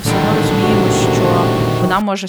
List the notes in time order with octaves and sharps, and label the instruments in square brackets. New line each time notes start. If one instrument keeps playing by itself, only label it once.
[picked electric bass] A1 [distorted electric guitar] A#2 G3 [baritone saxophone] D3 [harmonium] D#3
[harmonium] C3 D#3 F#4